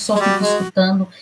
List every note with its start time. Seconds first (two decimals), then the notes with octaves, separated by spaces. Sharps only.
0.16 G#3
0.19 G3 F#4
0.41 G#3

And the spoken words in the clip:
só fica escutando.